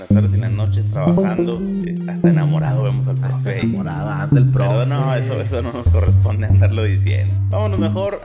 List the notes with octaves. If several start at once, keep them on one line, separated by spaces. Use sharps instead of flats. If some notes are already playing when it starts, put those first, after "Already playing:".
G#2
G2
A#2
G#2
G2
G#2
D3
F3
G3
F3
F3
G3
F3
F3
D#3
D3
D#3
C3
A#2
A#2
G3
D#3
D3
D3
C3
D3
C3
A#2
G#2
F2
F2
G2
G2
G#2